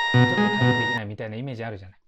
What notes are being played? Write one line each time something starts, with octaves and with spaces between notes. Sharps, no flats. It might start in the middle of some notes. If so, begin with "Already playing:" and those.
Already playing: A#5
B2
G#3
B2